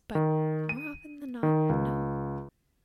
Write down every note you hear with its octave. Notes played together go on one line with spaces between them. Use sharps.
D#3
D#7
D#3
C#2